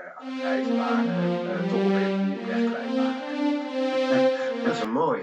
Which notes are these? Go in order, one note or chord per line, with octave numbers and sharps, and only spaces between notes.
C4
A#3
F3
G3
A#3
C4
D4
C4
A#3